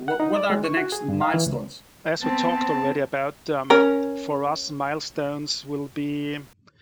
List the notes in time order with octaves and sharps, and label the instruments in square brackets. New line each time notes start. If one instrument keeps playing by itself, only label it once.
[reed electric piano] F#5
D#4
D5
G#3
C#6
F#4
G#4
G2
F5
E3
C#2
[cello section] B3 C4 [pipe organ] A5
[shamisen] C#4 A#4